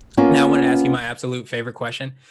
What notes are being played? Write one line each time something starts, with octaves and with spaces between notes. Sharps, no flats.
A#3 B3 C#4 F4